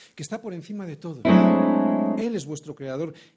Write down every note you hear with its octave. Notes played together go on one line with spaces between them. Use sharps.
F#3 G#3 A3 C4 D4 E4